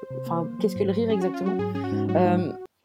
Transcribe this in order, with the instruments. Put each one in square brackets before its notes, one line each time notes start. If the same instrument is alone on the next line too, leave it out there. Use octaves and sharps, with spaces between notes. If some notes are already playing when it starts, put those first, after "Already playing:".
Already playing: [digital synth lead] C5
[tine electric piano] C3
A#3
A#3
F#3
G#2
F#3
[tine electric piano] C#4 [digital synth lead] G#4
[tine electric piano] C#4 [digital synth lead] F#4
[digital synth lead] F4
[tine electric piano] F#3 [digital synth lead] F#4
[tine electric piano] G#2 [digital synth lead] G#4
[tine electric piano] C#4 [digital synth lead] G#4
[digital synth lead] F#4
[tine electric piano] G#2
[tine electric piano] F#3 [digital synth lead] F#4
[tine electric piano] G#2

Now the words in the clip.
enfin, qu'est-ce que le rire exactement. Euh,